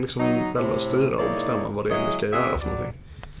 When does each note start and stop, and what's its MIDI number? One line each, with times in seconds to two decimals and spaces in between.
0.20 0.50 54
0.20 0.50 63
0.57 1.12 45
0.57 1.12 48
1.19 1.65 44
1.19 1.65 58
1.19 1.65 63
1.19 1.65 64
1.19 1.65 73
1.19 1.65 74
1.90 2.18 54
1.90 2.18 56
1.90 2.18 64
1.90 2.18 68
1.90 2.18 73
1.90 2.18 75
2.32 2.54 39
2.32 2.54 60
2.32 2.54 66
2.32 2.54 68
2.32 2.54 76
2.61 2.88 54
2.61 2.88 55
2.61 2.88 74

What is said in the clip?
liksom själva styra och bestämma vad det är ni ska göra för någonting.